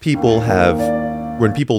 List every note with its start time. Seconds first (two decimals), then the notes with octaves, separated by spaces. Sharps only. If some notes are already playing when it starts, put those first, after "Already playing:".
0.14 D#2
0.47 D#3 A#3
0.79 D5